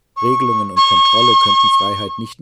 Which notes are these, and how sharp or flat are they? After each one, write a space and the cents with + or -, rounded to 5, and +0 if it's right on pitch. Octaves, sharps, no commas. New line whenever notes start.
C#6 -20
C#6 -35